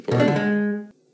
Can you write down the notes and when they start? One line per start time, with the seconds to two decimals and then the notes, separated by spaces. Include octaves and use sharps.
0.11 B2
0.20 D4
0.28 D3
0.36 G#3